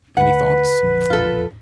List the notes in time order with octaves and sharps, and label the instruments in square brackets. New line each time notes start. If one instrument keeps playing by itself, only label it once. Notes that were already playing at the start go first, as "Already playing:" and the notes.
[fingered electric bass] D2 [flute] B4 [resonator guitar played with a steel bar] F#5
[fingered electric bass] A#1 F2
[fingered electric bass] E1 A#1 F2 [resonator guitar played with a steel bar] F4 A4